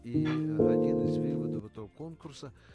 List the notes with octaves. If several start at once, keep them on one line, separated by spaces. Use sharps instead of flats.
D#3
A#3 F4 A4 C5
D#3